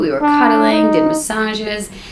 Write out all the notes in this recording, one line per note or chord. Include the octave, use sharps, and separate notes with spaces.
D4
D#4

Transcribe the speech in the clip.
we were cuddling, did massages,